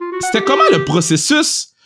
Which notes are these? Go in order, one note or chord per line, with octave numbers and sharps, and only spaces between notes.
F4
F#4
F#5
G4
G4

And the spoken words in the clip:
C'était comment le processus